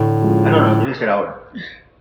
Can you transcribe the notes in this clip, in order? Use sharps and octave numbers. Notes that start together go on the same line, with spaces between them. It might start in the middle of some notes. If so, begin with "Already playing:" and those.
Already playing: A2 D3
F3 G#3 C#4 F4